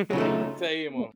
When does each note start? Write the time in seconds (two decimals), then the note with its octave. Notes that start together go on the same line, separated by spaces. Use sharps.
0.11 F#3
0.13 C#3
0.16 F4
0.18 A3
0.21 D#4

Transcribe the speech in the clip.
Seguimos.